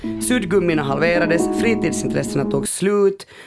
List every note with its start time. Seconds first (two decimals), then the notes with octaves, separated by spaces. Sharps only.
0.04 A2 E4
0.21 G#3
0.37 A2
0.55 G#3
0.73 A2
0.90 G#3
1.06 G#3
1.15 D#4
1.23 G#3 E4
1.40 G#3 F#4
1.58 A2
1.75 G#3
1.91 G#3
2.08 A2
2.26 G#3
2.43 G#3